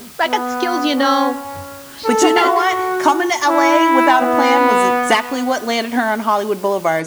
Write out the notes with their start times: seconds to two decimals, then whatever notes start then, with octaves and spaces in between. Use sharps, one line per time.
0.26 B3
0.97 C#4
2.05 A4
2.41 F#4
3.49 E4
4.21 B3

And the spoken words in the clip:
I got skills, you know. But you know what? Coming to LA without a plan was exactly what landed her on Hollywood Boulevard.